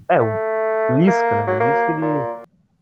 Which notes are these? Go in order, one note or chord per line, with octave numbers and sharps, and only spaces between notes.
A3
A#3
F#3
A#3
A#2